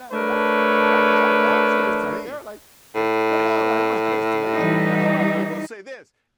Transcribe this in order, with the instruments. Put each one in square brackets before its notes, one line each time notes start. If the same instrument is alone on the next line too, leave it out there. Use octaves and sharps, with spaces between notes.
[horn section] A3 D4 A#4 B4 C#5
[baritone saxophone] A2
[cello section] E3 G3 D#4